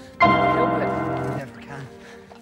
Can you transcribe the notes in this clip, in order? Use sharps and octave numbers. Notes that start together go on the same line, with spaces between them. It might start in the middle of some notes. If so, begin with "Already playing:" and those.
F1 C2 F5 C6 C7